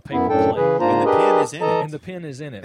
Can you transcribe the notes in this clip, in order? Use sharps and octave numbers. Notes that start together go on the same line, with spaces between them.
F#2 B3 E4
F#2 A2 D4 A4 G5
C#3 E3 G#4 B4
G#2 A#3 D4 F4 C5 A#5
D4 G4 G#4 A#4 B4 D#5
E3 A4 D#5 A5 A#5